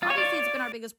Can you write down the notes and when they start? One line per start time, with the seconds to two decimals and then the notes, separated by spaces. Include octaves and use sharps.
0.03 F4
0.10 C#5
0.18 D5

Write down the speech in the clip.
Obviously, it's been our biggest